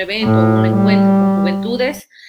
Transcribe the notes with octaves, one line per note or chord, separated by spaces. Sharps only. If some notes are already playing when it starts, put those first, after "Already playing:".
A2
G3